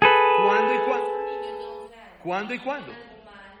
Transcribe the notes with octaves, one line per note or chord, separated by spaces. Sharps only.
G#4 A4 B4